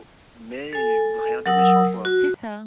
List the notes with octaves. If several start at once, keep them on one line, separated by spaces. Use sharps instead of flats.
A4 G#5
F#3 A#4 F#5 D#6 E6
F#4